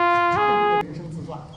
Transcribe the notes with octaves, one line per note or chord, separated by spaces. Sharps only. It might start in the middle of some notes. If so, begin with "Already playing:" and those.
Already playing: F4
G#4